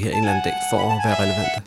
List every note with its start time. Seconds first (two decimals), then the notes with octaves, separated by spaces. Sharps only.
0.13 A5
0.24 F#5 G#5
0.77 B5
0.88 A5
0.98 G#5
1.09 E5
1.42 F#5